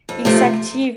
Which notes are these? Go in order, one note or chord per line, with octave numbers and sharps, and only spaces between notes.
F2
C3 F3 A3